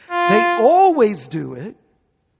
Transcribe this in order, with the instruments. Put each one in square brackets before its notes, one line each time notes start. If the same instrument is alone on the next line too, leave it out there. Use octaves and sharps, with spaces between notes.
[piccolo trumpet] F4